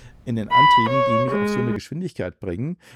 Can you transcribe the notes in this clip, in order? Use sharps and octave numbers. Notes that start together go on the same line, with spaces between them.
B5
C#5
G#3